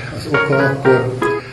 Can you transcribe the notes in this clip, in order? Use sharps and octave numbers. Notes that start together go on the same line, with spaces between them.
A#4 C#5
A#4
G#4 B4
G4 A#4
E4 G#4